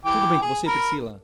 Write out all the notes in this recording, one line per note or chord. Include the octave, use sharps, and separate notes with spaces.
E3 G5 D6
G#4
A#4 B5